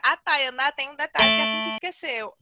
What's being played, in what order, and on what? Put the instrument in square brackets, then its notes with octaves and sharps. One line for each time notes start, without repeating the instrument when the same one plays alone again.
[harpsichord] A3 A5 [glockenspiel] D7 F#7 G7